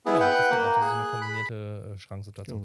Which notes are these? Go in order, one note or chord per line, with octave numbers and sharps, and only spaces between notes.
B3 E4 G#4
B4 F#5 G5
A#3
G#4 F#6
B5